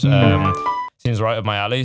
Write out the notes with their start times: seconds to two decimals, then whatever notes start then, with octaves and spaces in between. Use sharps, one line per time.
0.22 D2
0.45 D6
0.66 B5